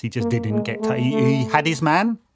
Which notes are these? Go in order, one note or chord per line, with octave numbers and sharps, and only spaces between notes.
A#3
G#3
A3
A3